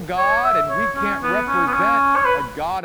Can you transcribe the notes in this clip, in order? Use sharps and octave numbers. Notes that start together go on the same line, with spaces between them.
C#5
E5
C#5
C#4
B3
C#4
B3
C#4
C#5
B4